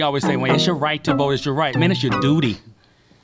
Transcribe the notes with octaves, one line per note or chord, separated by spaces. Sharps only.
F#3 D#4 G#4 B4
E3 G3 B3 F#4 A#4 D#5
C4 C#4 E5
B2 A5
B1 G2 C4 B4 C#6 D#6